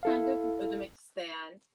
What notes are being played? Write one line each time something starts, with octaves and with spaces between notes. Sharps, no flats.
E4 A4 F5